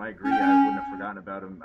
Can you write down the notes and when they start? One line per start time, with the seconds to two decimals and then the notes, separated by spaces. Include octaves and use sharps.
0.24 C#4
0.32 G5
0.40 C#4